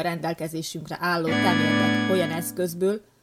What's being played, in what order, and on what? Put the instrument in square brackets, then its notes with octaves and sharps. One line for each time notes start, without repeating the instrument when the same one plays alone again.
[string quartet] A2 B3 D4 D5 F#5 G#6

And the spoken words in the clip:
rendelkezésünkre álló temérdek olyan eszközből,